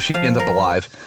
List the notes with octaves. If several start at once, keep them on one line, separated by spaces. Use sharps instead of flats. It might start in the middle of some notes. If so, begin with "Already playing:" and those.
Already playing: G5
F3 F5
F3 A#4